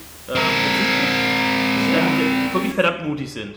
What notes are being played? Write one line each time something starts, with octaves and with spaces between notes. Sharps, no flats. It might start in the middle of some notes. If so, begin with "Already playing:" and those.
C4 A#4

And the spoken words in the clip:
ähm, verzichtet. Dass sie Ja. damit wirklich verdammt mutig sind.